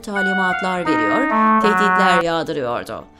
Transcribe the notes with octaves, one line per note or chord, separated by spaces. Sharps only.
F#5
F5
D#4
A3
F#3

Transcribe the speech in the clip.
talimatlar veriyor, tehditler yağdırıyordu.